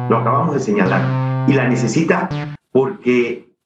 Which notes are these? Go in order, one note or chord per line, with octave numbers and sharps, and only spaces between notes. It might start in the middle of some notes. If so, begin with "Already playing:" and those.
Already playing: B2
C3
D3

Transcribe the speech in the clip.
Lo acabamos de señalar. Y la necesita porque